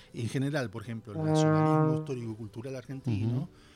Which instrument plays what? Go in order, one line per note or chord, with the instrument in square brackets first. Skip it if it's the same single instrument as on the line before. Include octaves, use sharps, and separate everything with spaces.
[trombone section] D#3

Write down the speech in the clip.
En general, por ejemplo, el nacionalismo histórico-cultural argentino